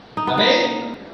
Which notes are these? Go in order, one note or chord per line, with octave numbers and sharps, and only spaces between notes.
D#4
B3
A#3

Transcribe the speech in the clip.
Amém?